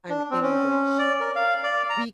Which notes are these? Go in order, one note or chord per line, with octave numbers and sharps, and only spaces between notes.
D4
C4
C#4
D5
A#4
F5
D5
A#5